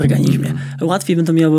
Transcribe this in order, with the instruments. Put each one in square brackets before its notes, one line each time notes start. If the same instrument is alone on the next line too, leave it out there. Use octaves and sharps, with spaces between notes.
[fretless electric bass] C#3 A#3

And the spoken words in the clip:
organizmie. Łatwiej będą miały